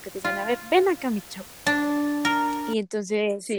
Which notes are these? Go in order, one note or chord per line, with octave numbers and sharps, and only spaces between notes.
F4
D4
A#4